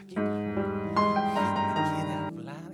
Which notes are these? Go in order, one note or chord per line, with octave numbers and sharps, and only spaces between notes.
G#2
G3
G#3 C6
G5
G2 A#5
A#5
D#3 A#5